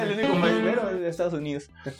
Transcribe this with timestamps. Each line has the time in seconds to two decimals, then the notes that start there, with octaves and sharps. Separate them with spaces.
0.23 C#4
0.33 F3
0.43 A3